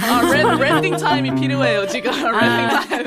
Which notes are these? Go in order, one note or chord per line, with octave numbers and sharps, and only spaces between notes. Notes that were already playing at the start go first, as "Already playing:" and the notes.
F2
B1
D#3
C3
C3
D5
A#2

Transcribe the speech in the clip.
아, 레, resting time이 필요해요, 지금. resting time.